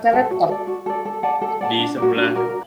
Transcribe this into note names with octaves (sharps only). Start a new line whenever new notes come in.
A4 C5
F#4
A4 D5
F#4
A4 D5
A4
D5 F#5 A5
A4
D5 F#5 A5
D4
F#4 A#4 D5
D4
F#4 A#4 D5